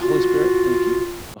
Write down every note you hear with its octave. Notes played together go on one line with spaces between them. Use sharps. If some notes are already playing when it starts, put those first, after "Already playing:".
F4 F#4